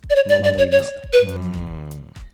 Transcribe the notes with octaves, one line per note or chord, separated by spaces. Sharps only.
D5
C#5
D5
D5
C#5
C#5
B4